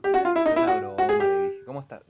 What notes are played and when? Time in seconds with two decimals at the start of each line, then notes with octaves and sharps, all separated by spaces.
0.04 G4
0.14 F#4
0.25 F4
0.36 E4
0.46 D#4
0.56 E4
0.68 F#4
0.98 F#4
1.09 G#4
1.20 G4